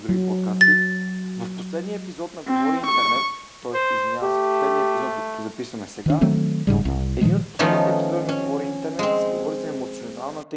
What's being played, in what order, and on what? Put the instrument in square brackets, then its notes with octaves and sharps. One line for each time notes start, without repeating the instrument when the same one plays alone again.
[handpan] F#3
[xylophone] A6
[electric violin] C4
C#6
[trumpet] C5
[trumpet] A3 [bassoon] G4
[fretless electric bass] D#3 D4
D#3 F#3 A3 C4
F1 G#2 C#3 G3
C2
A#2 D#3 F3 G#3
[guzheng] D#3 F3 A3 B3 C#4 D#4
C#4
G#3 C4